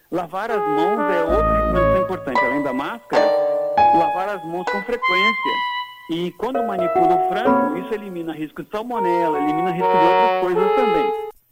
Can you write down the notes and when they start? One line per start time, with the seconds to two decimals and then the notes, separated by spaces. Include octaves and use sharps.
0.50 G#4
0.97 D4
1.29 A1 D#5
1.74 C#5
2.35 D5 B5
3.13 D3 D#3 D5
3.77 G#5
4.67 B4
5.02 C6
5.43 B5
6.55 A#4 C#5 F5
6.79 E5
6.96 F#4 F#5
7.45 A#3 C4 A4 B4 C#5 B5
8.94 A#4
9.33 F#4
9.80 F#3 A#4
10.56 G#4 A4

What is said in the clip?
Lavar as mãos é outra recomendação importante. Além da máscara, lavar as mãos com frequência. E quando manipula o frango, isso elimina risco de salmonela, elimina risco de outras coisas também.